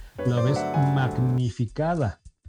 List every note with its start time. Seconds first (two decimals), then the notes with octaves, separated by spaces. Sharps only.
0.18 G2 B4 C#5
0.37 C5 D5
0.47 D3 F#3 A3
0.56 E5 F#5
0.74 G2 F#5 G#5
1.01 D3 F#3 A3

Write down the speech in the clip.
la ves magnificada